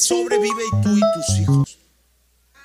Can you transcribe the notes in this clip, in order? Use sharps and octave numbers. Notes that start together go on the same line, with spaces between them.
F4
G#4
C#6
G#2
G#3
E5
G2
C#3